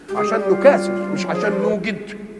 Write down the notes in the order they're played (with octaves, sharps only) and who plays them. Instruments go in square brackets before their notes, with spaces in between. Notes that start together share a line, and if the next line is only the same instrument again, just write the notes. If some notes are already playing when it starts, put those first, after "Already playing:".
[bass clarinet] G#3 [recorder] G4
[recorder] G#4
[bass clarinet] G3 [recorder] G4
[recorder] G4
F4
[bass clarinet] G3
F#3
[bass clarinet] F3 [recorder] G#4
[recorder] D5
C5
B4